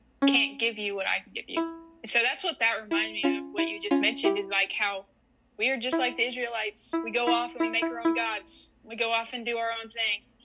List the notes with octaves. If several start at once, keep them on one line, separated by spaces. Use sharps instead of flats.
C#4
E4
E4
C#4 F4
E4
C#4 F4
E4 G4
E4
E4
E4
E4
E4
E4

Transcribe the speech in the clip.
can't give you what I can give you. And so that's what that reminded me of. What you just mentioned is like how we are just like the Israelites. We go off and we make our own gods. We go off and do our own thing,